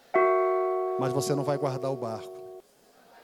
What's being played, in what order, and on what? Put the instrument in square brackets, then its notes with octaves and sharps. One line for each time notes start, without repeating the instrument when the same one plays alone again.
[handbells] F#4 A#4 E5 F#5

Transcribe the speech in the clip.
mas você não vai guardar o barco.